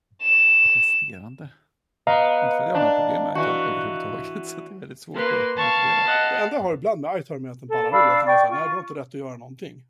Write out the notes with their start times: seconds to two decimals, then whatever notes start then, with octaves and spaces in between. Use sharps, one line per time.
0.22 E7
2.07 B3 D#5 F5 A#5
2.75 D4
3.35 E3 F#4
5.16 A#3 B4 C6
5.57 F5 A5 C#6
6.04 D#5 F#5
7.70 A4
7.91 D4 F5 B5 E6
8.25 D5 G5 C#6
8.49 F4 C#6